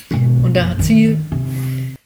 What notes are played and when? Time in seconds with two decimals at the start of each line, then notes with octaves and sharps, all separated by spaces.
0.11 G#1 B2
0.55 F#1 F2
0.79 D#3
1.32 C3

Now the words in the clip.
Und da hat sie